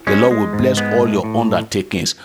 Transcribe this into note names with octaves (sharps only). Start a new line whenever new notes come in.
G#3 C#4
G#3
G#2
G#3 B3
A2
A2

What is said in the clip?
The Lord will bless all your undertakings.